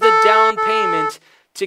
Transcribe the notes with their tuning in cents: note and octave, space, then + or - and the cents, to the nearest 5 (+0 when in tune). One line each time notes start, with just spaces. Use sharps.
A4 +5
A4 -10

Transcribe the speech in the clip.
the down payment to